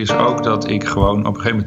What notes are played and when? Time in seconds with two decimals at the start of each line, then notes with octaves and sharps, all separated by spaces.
0.09 D3 A#3